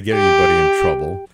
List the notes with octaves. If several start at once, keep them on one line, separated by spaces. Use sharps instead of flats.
G4